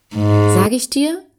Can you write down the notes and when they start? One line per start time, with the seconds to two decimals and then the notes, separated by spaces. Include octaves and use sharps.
0.16 G#2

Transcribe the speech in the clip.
sage ich dir,